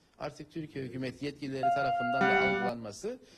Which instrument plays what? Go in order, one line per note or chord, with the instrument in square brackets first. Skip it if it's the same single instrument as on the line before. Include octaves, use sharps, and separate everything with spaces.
[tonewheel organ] F5
[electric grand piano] G3 [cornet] F#5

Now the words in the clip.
artık Türkiye hükümet yetkilileri tarafından da algılanması